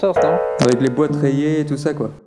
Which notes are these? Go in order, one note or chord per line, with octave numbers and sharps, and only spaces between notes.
A4 B4 C#5 D#5 F5 G5
D3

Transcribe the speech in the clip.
Converters, non? Avec les boîtes rayées et tout ça, quoi.